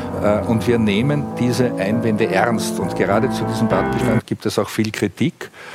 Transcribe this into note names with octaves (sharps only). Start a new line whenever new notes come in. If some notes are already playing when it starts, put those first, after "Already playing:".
Already playing: F#1 E2
F#1
F2
B3
A2
E3
C#4
G#2
F3
A3
A1
A2
A3
C2
B2